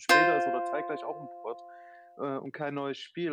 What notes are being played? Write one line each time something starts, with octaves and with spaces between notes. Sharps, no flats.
F4 C5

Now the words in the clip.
später ist oder zeitgleich auch ein Port äh, und kein neues Spiel.